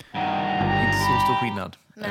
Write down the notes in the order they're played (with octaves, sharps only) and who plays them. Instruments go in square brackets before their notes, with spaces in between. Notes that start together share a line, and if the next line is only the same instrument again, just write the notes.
[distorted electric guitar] G2 D#3 [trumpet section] D4 E4 A#5 [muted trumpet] F#5
[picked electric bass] G1 [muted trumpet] G4
[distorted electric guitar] G4 [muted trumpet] B5